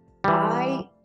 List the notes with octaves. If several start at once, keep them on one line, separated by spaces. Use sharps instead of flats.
E3 G3